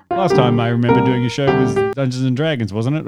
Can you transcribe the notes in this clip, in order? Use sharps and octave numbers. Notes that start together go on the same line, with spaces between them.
F4
D2 D3 G3 A#3 G4
C2 C3 G3 A#4
D2 C3 G3 G4
G4